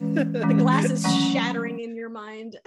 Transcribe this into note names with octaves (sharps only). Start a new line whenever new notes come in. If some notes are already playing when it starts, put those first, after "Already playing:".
Already playing: E3 G#3 C#4 B4
E3 G#3 C#4
D#3 F#3 A3 C#4 F#5